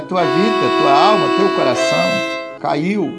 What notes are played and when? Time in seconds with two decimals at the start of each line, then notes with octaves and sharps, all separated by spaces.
0.19 E4 F#4
1.74 C5 E5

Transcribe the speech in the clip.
tua vida, tua alma, teu coração, caiu,